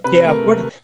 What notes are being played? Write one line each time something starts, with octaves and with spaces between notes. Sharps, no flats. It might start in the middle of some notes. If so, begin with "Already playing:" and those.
C3 B4
A3
A#4
C3